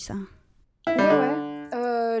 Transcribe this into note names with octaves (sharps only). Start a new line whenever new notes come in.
E4
G3
D3